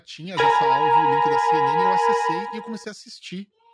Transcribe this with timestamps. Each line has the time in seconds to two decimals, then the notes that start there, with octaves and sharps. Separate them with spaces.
0.37 A#4 G#5 A#5 B5